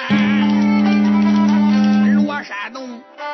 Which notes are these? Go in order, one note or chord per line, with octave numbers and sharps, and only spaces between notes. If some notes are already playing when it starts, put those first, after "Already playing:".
G#3 D4